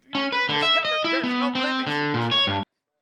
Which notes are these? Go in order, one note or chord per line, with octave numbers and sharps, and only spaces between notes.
C#4
B4
D3
E5
D#5
E4
B3
C4
D3
A#2
C#5
G2